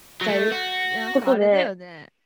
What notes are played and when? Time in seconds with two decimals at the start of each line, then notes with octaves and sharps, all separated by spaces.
0.21 F#3
0.28 A3
0.52 F#4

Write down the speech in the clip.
ちゃう。ことでね。